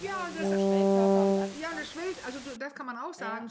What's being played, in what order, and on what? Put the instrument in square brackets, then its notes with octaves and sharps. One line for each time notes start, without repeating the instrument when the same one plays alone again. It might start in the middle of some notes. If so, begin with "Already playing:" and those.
[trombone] G3